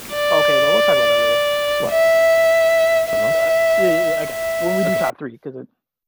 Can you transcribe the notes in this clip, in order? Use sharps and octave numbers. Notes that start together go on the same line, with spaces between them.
D5
E5
E5
E5